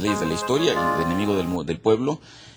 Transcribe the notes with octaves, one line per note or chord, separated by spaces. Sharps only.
G#3 C5
C5
G#3
C5
G#3
C#5
F4 D5
C4
G#3